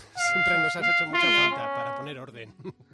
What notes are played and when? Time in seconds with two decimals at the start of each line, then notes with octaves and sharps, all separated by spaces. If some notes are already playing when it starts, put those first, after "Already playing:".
0.18 F5
0.82 F5
1.14 F4
1.52 C#4